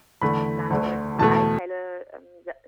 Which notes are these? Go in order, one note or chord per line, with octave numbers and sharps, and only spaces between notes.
E2 D3 A3 B5
D2 D3 A3
E2 B2 A3 A5
A5